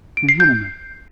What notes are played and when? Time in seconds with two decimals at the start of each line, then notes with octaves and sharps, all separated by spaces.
0.17 D7
0.29 C7
0.40 G6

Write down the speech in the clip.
üzülme.